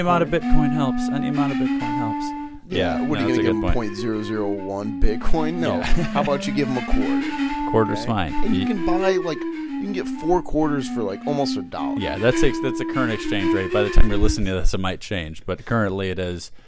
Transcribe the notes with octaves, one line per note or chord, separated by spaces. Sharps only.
A3
A#3
B3
C#4
C4
C#4
D4
C4
B3
E4
F4
E4
F4
F#4
F4
D#4
D4
C#4
B3
A3
B3
B3
B3
A#3
A3
G#3
G3
G#3
A3
A#3
C4
D4
C#4
D#4
D4
C#4
D4
D4
C4
B3
E4
F#4
F4
E4
D#4
C#4
C4
C4
D4
C4
C4
B3
A#3
B3
C4
C#4
D4
F4
E4
E4
D#4
F4
D#4
E4
F4
F#4
F4
D#4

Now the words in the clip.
amount of Bitcoin helps. Any amount of Bitcoin helps. Yeah, what no, are you going to give good them? point. Point zero zero one Bitcoin? No. Yeah. How about you give them a quarter? Quarter's okay? fine. And you You- can buy like you can get four quarters for like almost a dollar. Yeah, that's ex- that's a current exchange rate. By the time you're listening to this, it might change, but currently it is